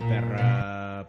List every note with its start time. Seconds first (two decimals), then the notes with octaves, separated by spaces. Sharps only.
0.01 A#2
0.38 B2